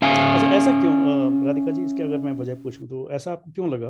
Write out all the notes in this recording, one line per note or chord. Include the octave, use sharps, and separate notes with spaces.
C#4 E5 F5 G#5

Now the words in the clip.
अच्छा ऐसा क्यों? राधिका जी इसके अगर मैं वजह पूछूँ तो ऐसा आपको क्यों लगा?